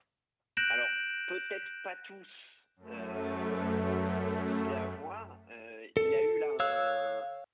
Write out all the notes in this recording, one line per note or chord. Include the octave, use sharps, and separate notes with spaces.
F#6 G6 A#6 D7 E7 F#7
F#2 A3
A4
C#5 F5 E6 F#6